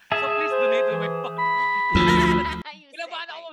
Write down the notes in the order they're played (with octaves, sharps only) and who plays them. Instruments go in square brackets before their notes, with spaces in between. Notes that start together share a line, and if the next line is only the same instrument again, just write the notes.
[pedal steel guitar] G#4 E5 A5
[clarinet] C5
E3
B5
[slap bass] D2 F3